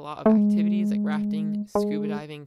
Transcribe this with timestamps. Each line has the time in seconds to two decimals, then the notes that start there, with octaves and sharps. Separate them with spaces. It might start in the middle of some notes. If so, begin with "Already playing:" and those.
0.26 A3
0.37 G#3
1.75 G#3